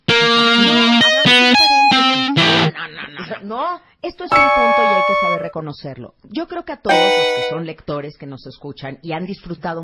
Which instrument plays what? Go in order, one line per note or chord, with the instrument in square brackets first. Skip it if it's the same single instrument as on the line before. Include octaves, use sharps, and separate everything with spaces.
[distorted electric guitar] A#3
D#5
B3
G#5
C4
E3 G4
[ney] D5 [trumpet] G#5 [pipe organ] C#6 [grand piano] E6 C#7
[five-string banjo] D#4 G5 [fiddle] B4 F#5